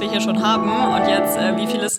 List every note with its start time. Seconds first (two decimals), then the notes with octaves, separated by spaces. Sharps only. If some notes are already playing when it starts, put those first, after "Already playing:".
Already playing: A2 E3 B3 E4 C#6
0.08 A3
0.24 A2
0.40 E3
0.55 E3 C#6
0.67 A3 A5
0.80 G5
0.86 E3 F#5
0.97 D5
1.02 D4 E5
1.18 E3
1.35 A3
1.51 E3
1.66 B3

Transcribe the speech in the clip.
wir hier schon haben und jetzt, äh, wie viel ist